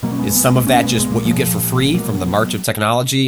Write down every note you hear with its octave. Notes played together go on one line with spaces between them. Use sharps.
B2 F#3 A#3
C#4
B1 G#3 B3
B2 G#3 B3
B1
B2 A#3 C#4
B1 G#3 B3
A#2 G#3
A#1 A#3
F3 G#3
A#2
A#1
A#2
A#1
B2 F#3 A#3
B1
B2